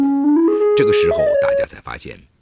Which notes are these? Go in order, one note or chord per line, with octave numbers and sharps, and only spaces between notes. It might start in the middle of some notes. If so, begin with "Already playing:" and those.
Already playing: C#4
D4
E4
G#4
G#4
E5
D#5
D5
C#5